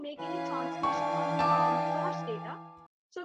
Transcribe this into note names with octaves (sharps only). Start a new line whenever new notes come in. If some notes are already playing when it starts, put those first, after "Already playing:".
E3 C#4 B4 F5 G#5
D4 G5 C#6
A5 D6